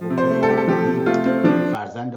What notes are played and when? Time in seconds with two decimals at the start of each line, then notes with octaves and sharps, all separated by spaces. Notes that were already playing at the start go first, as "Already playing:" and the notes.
Already playing: F3
0.10 C3
0.18 C5
0.30 A3
0.43 A4
0.48 C4 G4
0.57 A4
0.68 F3 G4
0.87 C3
1.06 A3 F4
1.26 C4
1.44 F3 D4